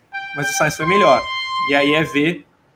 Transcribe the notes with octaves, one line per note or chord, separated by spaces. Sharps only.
G5
G5
C6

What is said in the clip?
Mas o Sainz foi melhor. E aí é ver